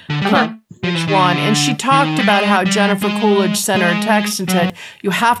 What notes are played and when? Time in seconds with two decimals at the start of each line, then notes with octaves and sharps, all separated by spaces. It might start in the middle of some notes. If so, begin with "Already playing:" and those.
0.10 D3
0.22 G3
0.35 A3
0.83 F3
0.95 E3
1.08 D#3
1.19 D3
1.92 D#3
2.19 G3
2.29 G#3
2.65 G3
3.02 G#3
3.75 G#3
4.48 F#3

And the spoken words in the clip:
Uh-huh. Which one? And she talked about how Jennifer Coolidge sent her a text and said, You have